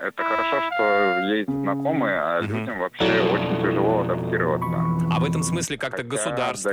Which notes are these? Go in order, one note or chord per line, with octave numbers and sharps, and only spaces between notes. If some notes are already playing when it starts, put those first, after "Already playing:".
E4
F5
C#3
F2 B2 F#3 E4 A4 D5
E3 B5 C#6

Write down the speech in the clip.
Это хорошо, что есть знакомые, а Мгм. людям вообще очень тяжело адаптироваться. А в этом смысле как-то государство.